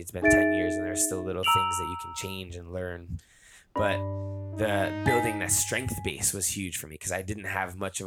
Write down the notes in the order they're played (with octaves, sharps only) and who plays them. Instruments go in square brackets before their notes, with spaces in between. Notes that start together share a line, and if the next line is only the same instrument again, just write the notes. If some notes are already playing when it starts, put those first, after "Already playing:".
[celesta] D#4 G#4 E5 A6 D7
A#5 E6 D7 F7 F#7
[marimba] G2 [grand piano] D4
[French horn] D#4
[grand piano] G#5 A6 B6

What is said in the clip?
It's been 10 years and there's still little things that you can change and learn. But the building that strength base was huge for me because I didn't have much of